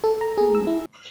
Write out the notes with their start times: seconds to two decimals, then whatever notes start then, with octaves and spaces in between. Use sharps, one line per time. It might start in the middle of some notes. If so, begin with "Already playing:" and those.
0.04 A4
0.21 A#5
0.38 G#4
0.55 E6
0.67 E4